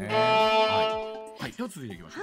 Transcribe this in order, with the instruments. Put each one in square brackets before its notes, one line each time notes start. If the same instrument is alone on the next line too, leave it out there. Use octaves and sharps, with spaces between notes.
[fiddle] A3